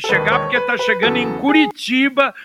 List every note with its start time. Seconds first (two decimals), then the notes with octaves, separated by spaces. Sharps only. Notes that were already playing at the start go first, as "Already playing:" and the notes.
0.04 A4
0.09 E1 D#2 D#3 B4
0.32 C#5
0.56 B4
0.79 B4
1.02 E2 C#3 F#3 B3 A4
1.49 G#4